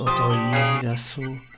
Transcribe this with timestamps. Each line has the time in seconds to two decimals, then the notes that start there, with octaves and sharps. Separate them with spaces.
0.07 F3 G4 C5 D#6
0.30 D4 G4
0.53 C#3 C7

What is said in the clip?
otoi egidazu,